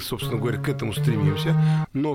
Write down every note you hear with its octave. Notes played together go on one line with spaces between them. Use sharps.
C#3
D3
D#3
D3
D#3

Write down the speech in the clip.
собственно говоря, к этому стремимся. Но